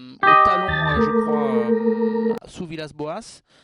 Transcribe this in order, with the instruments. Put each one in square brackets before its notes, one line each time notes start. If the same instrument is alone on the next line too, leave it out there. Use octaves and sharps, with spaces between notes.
[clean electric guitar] G4 D#5
[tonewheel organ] D#2 A5 A6
A3 A#4